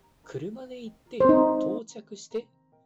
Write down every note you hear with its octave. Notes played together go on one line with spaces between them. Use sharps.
C4 D#4 C5